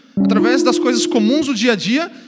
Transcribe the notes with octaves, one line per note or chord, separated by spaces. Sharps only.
G3 C#4
D#4 F4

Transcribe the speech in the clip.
através das coisas comuns do dia a dia,